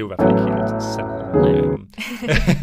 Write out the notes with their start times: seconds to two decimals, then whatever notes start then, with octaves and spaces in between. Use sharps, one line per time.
0.19 A1 A2 F#3 B3 A4
1.34 D#2 C#3 F#3 B3 G#4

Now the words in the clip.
jo i hvert fald ikke helt sandheden. Øhm,